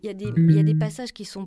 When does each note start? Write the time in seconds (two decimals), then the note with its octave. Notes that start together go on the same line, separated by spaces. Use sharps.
0.25 A#2
0.36 E3
0.48 D#3